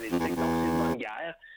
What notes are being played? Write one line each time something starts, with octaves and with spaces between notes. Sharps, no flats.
F2
E2
F2
E2